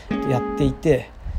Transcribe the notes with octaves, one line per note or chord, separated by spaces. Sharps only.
G#3 A#3 C#4 G#4